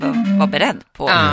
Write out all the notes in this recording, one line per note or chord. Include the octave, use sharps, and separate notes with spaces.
C#4
A#3
G3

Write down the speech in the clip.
bara vara beredd på Ja,